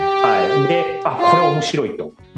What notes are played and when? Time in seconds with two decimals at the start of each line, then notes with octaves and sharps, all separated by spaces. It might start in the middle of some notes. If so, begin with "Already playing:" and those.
Already playing: G4
1.20 F4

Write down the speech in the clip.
はい、であこれ面白いと、